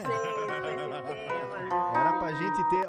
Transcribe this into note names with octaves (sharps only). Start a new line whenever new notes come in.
C4
F#4
B4
F3
D#4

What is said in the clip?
vocês, com esse tema. Era pra gente ter.